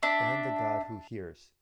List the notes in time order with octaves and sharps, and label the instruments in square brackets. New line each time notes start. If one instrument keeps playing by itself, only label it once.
[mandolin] D4 E5